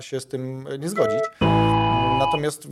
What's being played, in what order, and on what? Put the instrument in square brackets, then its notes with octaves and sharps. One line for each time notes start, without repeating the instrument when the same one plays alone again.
[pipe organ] A4 E5
[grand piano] A1 E3 [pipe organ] G#5 B5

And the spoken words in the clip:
się z tym nie zgodzić. Natomiast